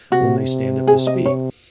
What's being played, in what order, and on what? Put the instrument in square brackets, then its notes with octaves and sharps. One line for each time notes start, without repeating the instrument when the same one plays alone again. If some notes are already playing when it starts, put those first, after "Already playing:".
[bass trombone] C3 [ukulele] F#4
[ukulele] G#4
D#5
C#5